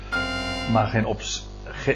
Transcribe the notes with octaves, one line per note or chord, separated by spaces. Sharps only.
F#2 C4 F5 F6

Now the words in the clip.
Maar geen ops,